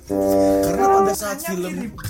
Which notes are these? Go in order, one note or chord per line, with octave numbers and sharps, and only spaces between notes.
G2
G4